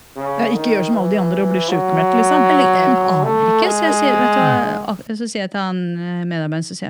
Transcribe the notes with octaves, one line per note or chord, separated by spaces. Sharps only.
C#3
D#3
E3
F#3
A3
G#3